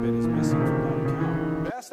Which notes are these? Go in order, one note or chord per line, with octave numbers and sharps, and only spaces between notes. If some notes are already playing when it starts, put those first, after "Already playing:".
Already playing: A#2
E3
D#3
D3
C#3
C3
C#3
E3
E3
D#3